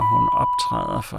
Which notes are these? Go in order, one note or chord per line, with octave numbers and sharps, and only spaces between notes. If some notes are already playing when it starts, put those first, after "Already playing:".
B5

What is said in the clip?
Hun optræder for